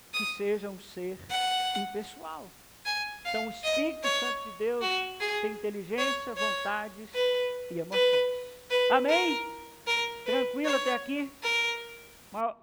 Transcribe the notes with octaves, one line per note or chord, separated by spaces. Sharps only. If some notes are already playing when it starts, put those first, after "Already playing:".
D#6
F#5
G#5
F5
D#5
C#5
F#4
G#4
C#5
C#5
B4
B4
B4
A#4
A#4
B4
C#5
A#4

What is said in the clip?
que seja um ser impessoal. Então, o Espírito Santo de Deus tem inteligência, vontades e emoções. Amém? Amém. Tranquilo até aqui? Uma